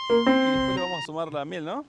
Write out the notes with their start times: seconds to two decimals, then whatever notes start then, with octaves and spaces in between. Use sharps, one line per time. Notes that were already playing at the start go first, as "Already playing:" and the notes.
Already playing: C6
0.10 A#3
0.26 C4
0.78 A#5